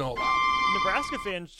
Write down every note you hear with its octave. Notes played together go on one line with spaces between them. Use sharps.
C6 D6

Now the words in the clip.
all out. Nebraska fans